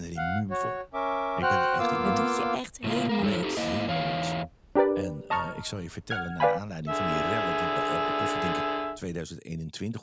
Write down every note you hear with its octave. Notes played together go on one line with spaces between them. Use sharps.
F5 F#5
F#4 C#5
C#4 A#4 E5 D6
F#4 C5 F#5 G5 F6 F#6
A#3 B3 F4 F5 D6 E6
A2 C#3 A3 A#3 F4
B3 A#4
E2 D#4 A4 C#5
D#4 G4 A4
A#3 E4 D#5
E2 E3 C#5 F5
D4 G4 A#4 B4 D5
D#5 A5 A#5 C#6 F6
F#5 F6 G#6
B4 D5 F5 G5 G#5 B5
D3 G#4 E5